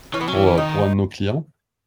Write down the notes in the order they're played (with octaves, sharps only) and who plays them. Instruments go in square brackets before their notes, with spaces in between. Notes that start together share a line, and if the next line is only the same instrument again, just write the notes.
[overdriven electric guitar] E3 [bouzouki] C#4
[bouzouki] B3
[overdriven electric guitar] F#3 [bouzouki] C#4
[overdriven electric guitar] E3
E3
[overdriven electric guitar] D#3 [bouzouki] D#4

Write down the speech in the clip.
pour, pour un de nos clients,